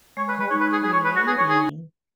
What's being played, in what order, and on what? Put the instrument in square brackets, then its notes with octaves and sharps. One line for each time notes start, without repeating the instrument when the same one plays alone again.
[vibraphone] G#3 [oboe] C#5
[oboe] B4
B4
[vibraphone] D#4 [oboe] C#5
[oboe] B4
G#4
G#4
C#5
B4
F#4
G#4
C#5
[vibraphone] D#4 [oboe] G#4